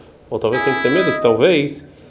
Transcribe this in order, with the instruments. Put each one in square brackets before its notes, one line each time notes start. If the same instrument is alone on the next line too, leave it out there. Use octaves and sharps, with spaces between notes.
[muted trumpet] E4 [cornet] G#4
[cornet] D#5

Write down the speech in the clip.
Ou talvez tenha que ter medo que talvez